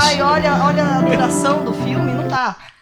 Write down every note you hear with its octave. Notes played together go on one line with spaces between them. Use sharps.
F2
F3
F2
F2
D3
F2
G3 E4
D4
G3
D4
G3
C3
C3 F4
C4